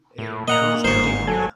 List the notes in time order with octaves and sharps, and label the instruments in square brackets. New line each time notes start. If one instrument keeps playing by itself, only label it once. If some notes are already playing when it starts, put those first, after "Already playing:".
[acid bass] A2
[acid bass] A#2 [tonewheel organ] A#3 [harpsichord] D#5 F#5 A#5
[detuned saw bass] G1 [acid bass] G#2 [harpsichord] C5 C#5
[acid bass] F#3 [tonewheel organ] A4 G#5